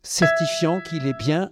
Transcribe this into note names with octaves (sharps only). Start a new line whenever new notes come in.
E5 G#6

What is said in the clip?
certifiant qu'il est bien